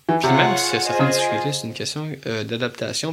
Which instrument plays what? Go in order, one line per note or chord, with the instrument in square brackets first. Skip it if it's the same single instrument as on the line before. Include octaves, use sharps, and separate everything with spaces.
[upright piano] E3
[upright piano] C3 [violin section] F4 G#4 C#5 F#5
[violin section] F4 G#4 C5 D#5
[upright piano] C#3